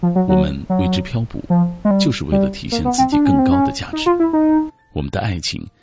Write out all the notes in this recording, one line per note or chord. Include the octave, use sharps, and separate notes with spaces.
F3
F#3
F#3
F#3
F3
G#3
G3
G3
A#3
B3
C4
D4
C#4
C4
C#4
D#4
F4
E4
D#4